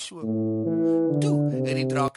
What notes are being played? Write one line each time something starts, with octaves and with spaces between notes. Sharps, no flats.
A2
E3
D3
C3